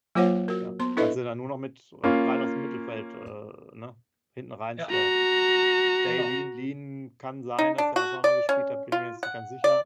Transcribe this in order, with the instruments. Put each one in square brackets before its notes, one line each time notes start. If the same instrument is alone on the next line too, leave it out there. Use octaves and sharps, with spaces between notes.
[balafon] F#3 A#3 F4 C5 C#5 F#5
F#4 A#4
B3 C5 C6
D4 E4 A4 B4 D#5 E5
[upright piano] A#3 C#4 F4
[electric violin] F#4 A#5
[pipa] D#4
D4
F#4
D5
C#4
F4
F#5
D5